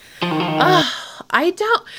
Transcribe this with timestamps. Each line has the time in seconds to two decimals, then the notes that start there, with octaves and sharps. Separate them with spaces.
0.22 F3
0.31 D#3
0.40 F3
0.48 D#3